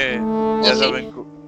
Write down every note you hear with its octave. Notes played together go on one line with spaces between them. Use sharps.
A3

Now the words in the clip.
ya saben,